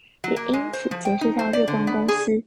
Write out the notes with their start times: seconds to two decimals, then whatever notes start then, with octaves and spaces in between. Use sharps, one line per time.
0.24 F#3
0.36 A#3
0.53 G#3
0.73 C5
0.91 F3
1.05 G5
1.21 D#4
1.39 C5
1.53 D5
1.68 D3
1.87 B3
2.08 G#4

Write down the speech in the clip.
也因此结识到日光公司。